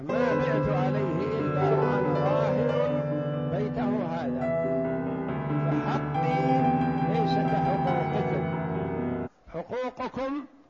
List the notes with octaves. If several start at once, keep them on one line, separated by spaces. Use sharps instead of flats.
E2 C5
B4
D3 C5
D3
E2
F#2
D3
D3
F#2 G4
A4
E2 B4
D3
D5
D3 C5
E2
E2 D5
D3
D3
E2
E2
B2
B2
E2
E3 E5
C3
C2
C2
D2
D3
D3
D2
E3 G5
G5
C3
G5
E2
G5
E2 G5
G5
E3
G5
C3
G5
D2 G5
D2 G5
F#2 F#5
E3
E3
F#2
C2
B2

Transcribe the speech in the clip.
ما بعت عليه إلا وأنا راهن بيته هذا. فحقي ليس كحقوقكم. حقوقكم